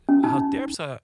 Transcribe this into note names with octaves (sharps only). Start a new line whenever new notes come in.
C#4
D#4